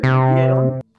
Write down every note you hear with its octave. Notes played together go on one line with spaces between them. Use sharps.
C3